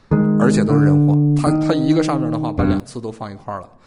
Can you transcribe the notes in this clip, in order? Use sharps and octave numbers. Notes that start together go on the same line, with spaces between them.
D#3 G#3
D3
D#3
F1 G2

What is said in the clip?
而且都是人祸。他他一个上面的话，把两次都放一块儿了。